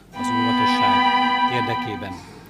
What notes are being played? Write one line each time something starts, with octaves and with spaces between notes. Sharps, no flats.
B3 G5 B5